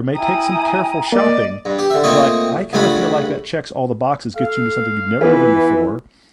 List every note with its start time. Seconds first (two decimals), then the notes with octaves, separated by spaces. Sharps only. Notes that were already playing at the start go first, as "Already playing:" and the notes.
0.15 E4 G5 G#5 A#5 D#6
1.12 A#3 D5 D#5
1.65 G2
1.79 G4
1.90 D3 E5
2.04 A#2 A3 C4 C#5 D#5 C#6
2.73 C#2 G2 A3 C#4 F#5 B5
4.36 A4 F5
5.21 E3 B3 E4 F4 B4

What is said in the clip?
May take some careful shopping, but I kind of feel like that checks all the boxes, gets you into something you've never driven before.